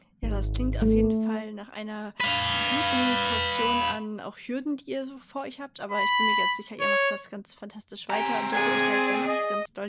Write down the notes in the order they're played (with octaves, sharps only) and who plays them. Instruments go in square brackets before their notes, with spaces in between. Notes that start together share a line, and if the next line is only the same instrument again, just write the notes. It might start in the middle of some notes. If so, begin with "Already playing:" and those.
[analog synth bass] G#1
[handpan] A3
[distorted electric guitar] B4 F5
[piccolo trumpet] B5
C#5
[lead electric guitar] C4 A#5 [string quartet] G4 G5 [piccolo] G#5
[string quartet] G#4 D5 [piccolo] G#6
[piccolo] D#5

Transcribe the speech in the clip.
Ja, das klingt auf jeden Fall nach einer guten Portion an auch Hürden, die ihr so vor euch habt, aber ich bin mir ganz sicher, ihr macht das ganz fantastisch weiter und drücke euch da ganz, ganz doll